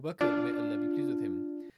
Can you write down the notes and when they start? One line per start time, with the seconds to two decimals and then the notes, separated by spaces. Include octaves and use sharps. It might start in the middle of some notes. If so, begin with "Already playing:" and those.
0.21 D4 F4